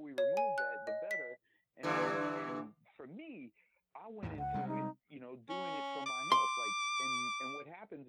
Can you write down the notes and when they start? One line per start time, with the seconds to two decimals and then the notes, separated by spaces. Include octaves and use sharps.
0.18 C#5
0.37 G#5
0.58 F#6
0.87 D#5
1.11 B6
1.83 G2 D3 E3
4.23 D#2 G#2 G#3
4.38 C#2 F#5
4.54 C3 G3 G#3
4.67 D#4
5.49 C#4
6.06 D6
6.32 C6